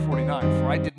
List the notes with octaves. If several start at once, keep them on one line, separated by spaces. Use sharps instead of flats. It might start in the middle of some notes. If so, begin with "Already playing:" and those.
Already playing: D#2 D#3 F#3
C4
F#2 D#3 G3 C4